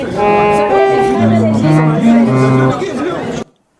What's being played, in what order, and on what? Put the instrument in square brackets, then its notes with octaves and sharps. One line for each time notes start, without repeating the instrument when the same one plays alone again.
[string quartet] G#3
G4
A2
D#3
A#3
C3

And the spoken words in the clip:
O senhor teve que ficar Você viu? Ninguém viu.